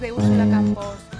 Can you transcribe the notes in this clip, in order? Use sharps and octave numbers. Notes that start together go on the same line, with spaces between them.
G#2